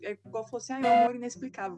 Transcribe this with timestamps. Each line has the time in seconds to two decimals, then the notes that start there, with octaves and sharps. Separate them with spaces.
0.83 B3 B4 F5